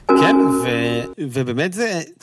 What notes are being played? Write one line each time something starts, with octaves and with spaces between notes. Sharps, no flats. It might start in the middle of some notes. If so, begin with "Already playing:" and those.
C#4 F#4 A#4 G#5